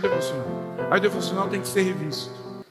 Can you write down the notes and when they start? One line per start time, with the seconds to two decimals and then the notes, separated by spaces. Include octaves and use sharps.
0.04 B4
0.12 C3 C5
0.45 F3 A3
0.78 C3 B4
1.12 F3 A3
1.45 B2
1.78 G3
2.12 B2
2.45 G3